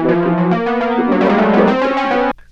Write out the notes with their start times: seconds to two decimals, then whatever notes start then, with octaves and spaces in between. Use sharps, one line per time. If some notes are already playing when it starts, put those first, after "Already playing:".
Already playing: E3
0.09 F3
0.23 E3
0.38 F#3
0.51 A#3
0.66 B3
0.81 A#3
1.12 F#3
1.21 G3
1.29 G#3
1.38 A3
1.53 B3
1.67 C4
1.81 C#4
1.97 C#4
2.11 B3